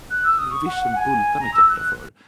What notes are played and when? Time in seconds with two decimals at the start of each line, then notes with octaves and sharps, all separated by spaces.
0.09 F#6
0.23 E6
0.37 D#6
0.50 C#6
0.65 F#5
0.79 F#5
0.94 G#5
1.39 A#5
1.53 E6
1.68 F#6